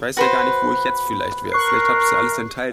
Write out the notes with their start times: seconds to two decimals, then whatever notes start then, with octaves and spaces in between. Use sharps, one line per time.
0.17 F#4 B4 C5
1.52 A#4 C#6 F#6 C7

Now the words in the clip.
weiß ja gar nicht, wo ich jetzt vielleicht wäre. Vielleicht hat es ja alles einen Teil